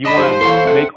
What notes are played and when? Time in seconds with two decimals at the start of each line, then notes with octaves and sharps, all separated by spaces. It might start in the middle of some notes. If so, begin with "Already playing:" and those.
0.05 D4 D#5 A5 B5
0.18 G#2 F3 F#3 G4 C5
0.41 E3 E4 A4 C#5 F5 C6
0.65 C4 A4 E5 F#5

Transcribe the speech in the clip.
you want to make